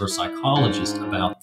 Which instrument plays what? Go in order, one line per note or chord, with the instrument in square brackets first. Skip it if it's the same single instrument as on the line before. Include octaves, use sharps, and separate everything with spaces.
[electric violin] E4
[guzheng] G#2 [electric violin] D4 F4